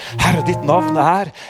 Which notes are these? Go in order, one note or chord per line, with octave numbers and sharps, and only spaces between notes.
A#2
F3
G#3
D#4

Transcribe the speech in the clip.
Herre, ditt navn er